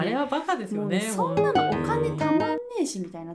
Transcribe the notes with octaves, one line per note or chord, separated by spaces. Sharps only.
G#4
F#5
E2
D#4
D#4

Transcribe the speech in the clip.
あれはバカですよね。そんなのお金たんまんねえしみたいな。